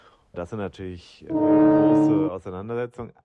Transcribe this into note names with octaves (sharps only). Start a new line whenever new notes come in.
A2 D3 D#4